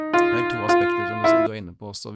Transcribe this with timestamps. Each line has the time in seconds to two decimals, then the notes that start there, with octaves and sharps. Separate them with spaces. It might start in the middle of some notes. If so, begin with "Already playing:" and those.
Already playing: D#4
0.13 F4
0.69 F4
1.24 E4